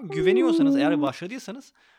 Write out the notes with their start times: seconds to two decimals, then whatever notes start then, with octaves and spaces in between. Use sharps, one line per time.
0.10 G4
0.20 F#4
0.40 E4
0.60 C#4
0.81 D4